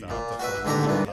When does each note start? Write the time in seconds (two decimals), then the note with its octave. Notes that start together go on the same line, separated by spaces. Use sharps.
0.10 A#2
0.39 F#4 B4 E5
0.65 G#2 D3 G4 E5 A#5
0.86 C2 A#2 B3